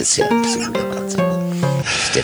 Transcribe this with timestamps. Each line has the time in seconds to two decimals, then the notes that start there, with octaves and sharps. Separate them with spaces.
0.21 G#4
0.30 A#3 A#4
0.75 G3 C5
1.18 F3 C#5
1.63 C#3 C5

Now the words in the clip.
ist ja absoluter Wahnsinn. Der